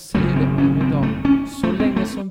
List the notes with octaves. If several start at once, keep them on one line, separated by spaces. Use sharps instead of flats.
G#1 F#2 C#3 A3
C4
C#4
C4
A3
C#4
A3
C4
A3